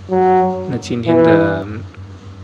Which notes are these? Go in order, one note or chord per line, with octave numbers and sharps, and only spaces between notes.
F#3
E3